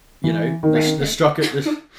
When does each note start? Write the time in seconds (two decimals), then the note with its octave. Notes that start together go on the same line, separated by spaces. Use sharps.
0.24 E3
0.63 D#3